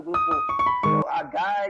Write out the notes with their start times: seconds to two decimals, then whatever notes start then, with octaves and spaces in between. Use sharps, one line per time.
0.14 D#6
0.31 D#6
0.49 C#6
0.59 C#6
0.66 B5
0.83 D#3 G#3 C#6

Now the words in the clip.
grupo H